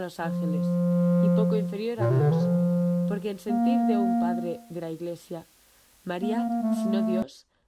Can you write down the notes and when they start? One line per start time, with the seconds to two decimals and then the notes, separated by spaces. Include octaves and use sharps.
0.23 F3
2.00 A#2
2.10 C3
2.20 D3
2.30 E3
2.41 F3
3.49 A#3
6.22 A#3
6.35 A#3
6.49 A#3
6.62 A3
6.76 A3